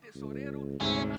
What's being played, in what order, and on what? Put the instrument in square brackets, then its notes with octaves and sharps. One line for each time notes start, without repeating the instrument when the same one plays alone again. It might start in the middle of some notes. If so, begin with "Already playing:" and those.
[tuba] C#2
[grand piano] D2 C3 [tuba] G#2 [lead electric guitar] C#4